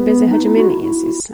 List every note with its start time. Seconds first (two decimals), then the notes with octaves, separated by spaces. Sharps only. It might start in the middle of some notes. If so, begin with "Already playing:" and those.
Already playing: B3
0.29 D#4
0.42 E4
0.56 F#4
0.70 E4
0.83 E4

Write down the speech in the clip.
Bezerra de Menezes.